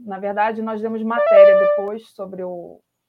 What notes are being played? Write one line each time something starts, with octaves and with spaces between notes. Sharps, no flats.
D5
E5
D5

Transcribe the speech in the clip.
Na verdade, nós demos matéria depois sobre, o,